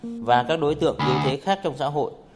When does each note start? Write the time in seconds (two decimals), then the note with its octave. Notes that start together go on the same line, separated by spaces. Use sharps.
0.04 A#3
0.69 C2
0.99 D2 D4 G#5 B5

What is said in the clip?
và các đối tượng yếu thế khác trong xã hội.